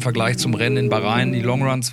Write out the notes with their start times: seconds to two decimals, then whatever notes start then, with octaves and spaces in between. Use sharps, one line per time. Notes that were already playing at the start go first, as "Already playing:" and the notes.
Already playing: D#3
0.15 F#3
0.39 D#3
0.65 G#3
0.89 A#2
1.15 F#3
1.40 A#2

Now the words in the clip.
Vergleich zum Rennen in Bahrain. Die Longruns